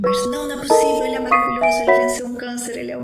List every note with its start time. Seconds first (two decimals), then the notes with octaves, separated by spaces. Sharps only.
0.04 B4 C#6
0.70 E4 A4 A#4 D#5 A5 A#5
1.31 F5 C#6 D#6 B6 C7 D#7
1.61 E5 G#5 D7
1.87 F#4 C#5 E5 F#5 B5 B6